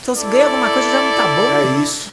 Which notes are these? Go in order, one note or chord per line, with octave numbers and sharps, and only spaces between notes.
E4 A4 D5